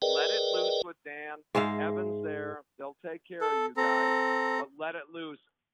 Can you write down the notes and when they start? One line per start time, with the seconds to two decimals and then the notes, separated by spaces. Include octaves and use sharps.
0.02 G#4 A#4 B4 D5 D#5 G5
1.55 G#2 G#3 E5 F5
3.41 A4
3.77 C4 A4 A#5